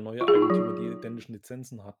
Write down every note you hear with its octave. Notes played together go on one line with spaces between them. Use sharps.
F4
G#4
D#4
F4
F#3